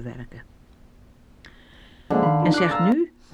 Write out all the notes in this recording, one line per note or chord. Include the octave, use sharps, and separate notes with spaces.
D3 F3 G#3 A#3
D#3 F5 B5
D4 D#4 F4
D6 F#6
F5 A#5 E6 A6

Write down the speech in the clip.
werken. En zeg nu,